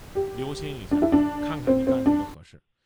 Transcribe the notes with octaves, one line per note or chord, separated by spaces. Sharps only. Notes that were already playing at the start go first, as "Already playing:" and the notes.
G4
D4
E4
D4
C4
C4
D4